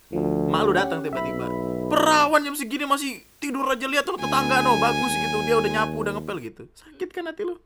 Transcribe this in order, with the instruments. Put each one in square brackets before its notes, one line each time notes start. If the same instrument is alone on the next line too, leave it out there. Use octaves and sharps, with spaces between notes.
[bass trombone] D2 [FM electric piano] F3
[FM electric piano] C#4 G4 F#5
[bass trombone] B1 [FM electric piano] E5 B5
[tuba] D2 [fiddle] G#5
[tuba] D#2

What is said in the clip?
mak lu datang tiba-tiba, perawan jam segini masih tidur aja lihat tuh tetangga no bagus gitu, dia udah nyapu udah ngepel gitu, sakit kan hati lu?